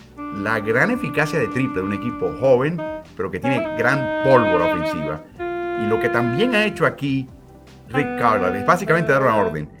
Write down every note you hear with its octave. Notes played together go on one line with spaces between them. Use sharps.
D4
D#4
C#4
E4
D#4
F4
C4
B3
A3
G#3
A3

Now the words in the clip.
La gran eficacia de triple de un equipo joven, pero que tiene gran pólvora ofensiva. Y lo que también ha hecho aquí Rick Carlisle es básicamente dar una orden.